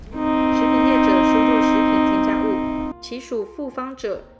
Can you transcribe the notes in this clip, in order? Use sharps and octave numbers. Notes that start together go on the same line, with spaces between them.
C4 D#4